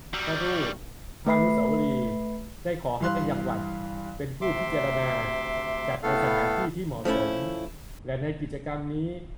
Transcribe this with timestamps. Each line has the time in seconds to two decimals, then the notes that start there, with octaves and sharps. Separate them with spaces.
0.13 F#3 G3
1.27 A3 B4 E5 B5 C7
3.00 G2 E3 F5 C6 F#6
4.41 D2 C3 E5 C6 D6
6.03 A2 A3 B3 A4 F5
7.05 F3 A3 C#4 E4